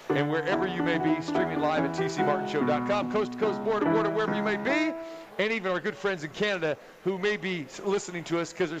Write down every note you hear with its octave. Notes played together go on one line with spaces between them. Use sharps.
D3 D4
E2 E4
D4
E3
F#4
E4
D4
E2 E4
D4
E3 C#4
G4
C#2 F#4
B2
B2
C#2
D4
E3 E4
C#2
E4